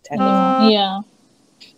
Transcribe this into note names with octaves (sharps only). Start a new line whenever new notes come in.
C4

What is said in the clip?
anymore. Yeah.